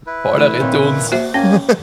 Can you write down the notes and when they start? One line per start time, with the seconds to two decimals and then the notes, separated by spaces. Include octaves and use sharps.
0.07 E4 B4
0.37 E3 A3
0.60 A#2 D#3 F3 C4 C#5
1.12 A#3 F#4 C5 E5
1.34 F#2 A#3 C#4 G5 G#5